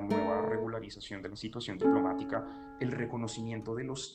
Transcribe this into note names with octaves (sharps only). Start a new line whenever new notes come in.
A3 A#4
C#4 A4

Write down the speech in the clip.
nueva regularización de la situación diplomática, el reconocimiento de los